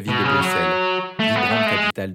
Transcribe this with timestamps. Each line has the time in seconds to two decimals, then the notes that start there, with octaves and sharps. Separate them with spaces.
0.09 B2
0.25 C#3
0.40 F#3
1.19 A3
1.36 B3
1.51 A3
1.66 G#3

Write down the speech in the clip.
ville de Bruxelles, vibrante capitale